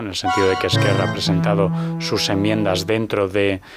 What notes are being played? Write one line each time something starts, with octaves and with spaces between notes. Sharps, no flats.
F#5 B5 C#6 F6
A2 C#3 E3 C6 G6 A#6
E3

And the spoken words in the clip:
en el sentido de que Esquerra ha presentado sus enmiendas dentro de